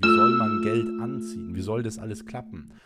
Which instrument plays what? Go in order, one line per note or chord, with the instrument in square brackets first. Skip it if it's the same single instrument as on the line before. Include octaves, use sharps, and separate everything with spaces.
[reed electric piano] A3 [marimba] F4 [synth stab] E6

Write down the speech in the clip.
Wie soll man Geld anziehen? Wie soll das alles klappen?